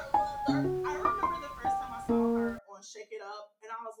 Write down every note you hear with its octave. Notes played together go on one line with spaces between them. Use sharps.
G#5
C#3
F#4
D6
C6
G5
A#3